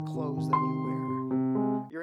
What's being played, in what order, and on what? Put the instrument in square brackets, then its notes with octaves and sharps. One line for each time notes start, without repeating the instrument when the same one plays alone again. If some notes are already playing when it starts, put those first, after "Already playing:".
Already playing: [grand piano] D#3
C3
D#3
C6
C3
C3
C3
C3
G#3